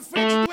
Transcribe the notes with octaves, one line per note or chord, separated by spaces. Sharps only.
A3